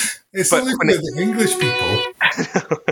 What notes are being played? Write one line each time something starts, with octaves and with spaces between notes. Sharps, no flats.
F#4
B4